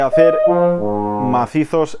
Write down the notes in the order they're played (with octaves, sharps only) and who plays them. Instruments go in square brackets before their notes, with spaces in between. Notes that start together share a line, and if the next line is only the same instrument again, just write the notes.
[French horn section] D#5
F3
G#2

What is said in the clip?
hacer macizos